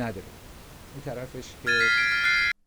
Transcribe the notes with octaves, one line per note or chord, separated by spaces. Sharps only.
F6 G#6 A6 D#7
F6 B6 C7
D7
F6
F6 F#6 A6 C7